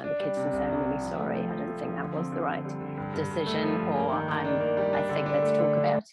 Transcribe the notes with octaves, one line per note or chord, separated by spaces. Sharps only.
D4
G3
C3
C2
C2
G3
F3
A3
F3
F3
A3
F3
D3
C4
D3
D3
G3
D3
G2
G2
G2
A3
F3
G2
A#3
D#3
A#3
D4
A#3
G3
D4
D3
D4
A3
D3
D3